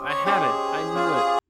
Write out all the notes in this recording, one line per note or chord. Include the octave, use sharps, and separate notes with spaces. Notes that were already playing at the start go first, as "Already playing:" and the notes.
Already playing: C#4 G4 C5 D#5
C#5
C#4 D#4 G4 G#4 C5 D#5
C#4 F4 C5